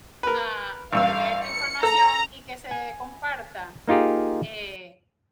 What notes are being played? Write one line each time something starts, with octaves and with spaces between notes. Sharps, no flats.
A#4 B4
A1 G2 F5 E6
C#7
A4 A#5
G#5
A#3 D#4 F4 G4 G#4